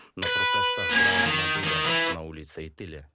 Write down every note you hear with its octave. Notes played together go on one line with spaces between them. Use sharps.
B4
A#3 C#4
D#3
D#3
E3